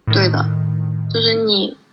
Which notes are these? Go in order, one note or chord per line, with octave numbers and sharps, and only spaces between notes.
A2 D#3